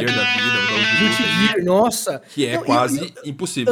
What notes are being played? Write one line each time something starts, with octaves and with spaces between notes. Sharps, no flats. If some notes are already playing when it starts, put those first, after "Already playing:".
B3
B3
A3
G#3
A3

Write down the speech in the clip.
Gear da vida, uns jogos de Guilty luta Gear, aí, nossa. que é Não, quase impossível.